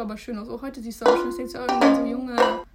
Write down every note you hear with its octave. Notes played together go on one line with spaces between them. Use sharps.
F4 B4
G4
F3 C#4 D#5
F3 C5 B5